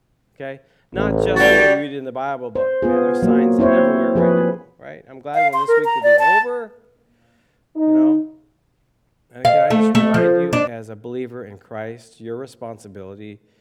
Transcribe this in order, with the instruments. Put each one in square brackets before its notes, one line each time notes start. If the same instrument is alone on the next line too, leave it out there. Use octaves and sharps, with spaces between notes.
[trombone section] A1
[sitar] G3 F#4 [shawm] A5
[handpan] C5
B3 F4 G#4
F#3 A#3
C4 E4 C5 C#5
F3 G#4 B4
[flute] F5
C6
A#4
A#5
D5
A5
[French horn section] D#4
[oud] F5
A3
A3
F3
D4